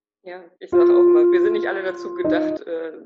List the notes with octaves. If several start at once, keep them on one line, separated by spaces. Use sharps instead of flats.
F4
D#4